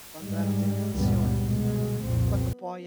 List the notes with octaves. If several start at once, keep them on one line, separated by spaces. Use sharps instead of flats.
G#2 G3 G#3
C#2 G2 A#2 E3 G3 B3
G1 B2 G#3
C2 F2 A#2 C4